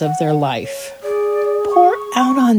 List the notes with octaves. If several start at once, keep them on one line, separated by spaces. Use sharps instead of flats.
F#5
C#5
G#4 D5
C#6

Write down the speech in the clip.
of their life. Pour out on